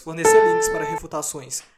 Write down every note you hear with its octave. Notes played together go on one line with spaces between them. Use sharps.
A4